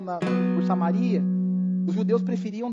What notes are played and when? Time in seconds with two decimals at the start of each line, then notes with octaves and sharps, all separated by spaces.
0.22 F#3 B3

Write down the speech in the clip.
na, por Samaria, os judeus preferiam